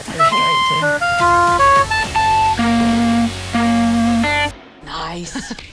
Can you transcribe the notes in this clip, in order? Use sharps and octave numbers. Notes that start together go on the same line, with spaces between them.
E5
C6
D4
F5
F4
C#5
A5
A5
A#3
A#3
D4